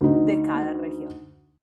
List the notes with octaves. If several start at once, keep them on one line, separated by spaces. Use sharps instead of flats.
D2 D#4